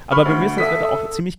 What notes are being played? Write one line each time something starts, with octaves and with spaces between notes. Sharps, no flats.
B5 C#6 F6
D2
A4 E5 D#6 B6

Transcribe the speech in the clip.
aber bei mir ist das Wetter auch ziemlich